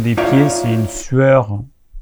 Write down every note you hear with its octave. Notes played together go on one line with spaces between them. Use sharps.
D#4 F4 C#5 D5 E5 F5